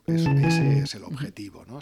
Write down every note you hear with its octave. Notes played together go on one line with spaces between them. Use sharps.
E3
C#3 A5
E3 G#5
C#3